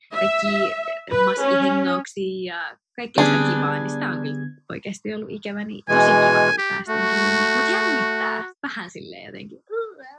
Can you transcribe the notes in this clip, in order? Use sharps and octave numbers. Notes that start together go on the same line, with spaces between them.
E5
B4
C#4
D3 G3 B3 D4 G#4 G#6
B2 E3 G#3 G#5
G4
A3 F#4